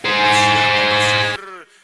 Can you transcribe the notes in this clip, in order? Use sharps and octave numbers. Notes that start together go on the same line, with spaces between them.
G#4 C5